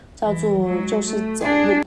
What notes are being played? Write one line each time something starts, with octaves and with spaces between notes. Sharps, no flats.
E3
F#3 G#3
A3
D4 G#4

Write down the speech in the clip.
叫做《就是走路》。